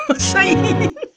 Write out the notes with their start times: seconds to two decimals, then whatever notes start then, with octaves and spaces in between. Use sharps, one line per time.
0.19 F#2 E3 G#3 C#4 F#4 A#4
0.55 G#2 B2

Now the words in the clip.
所以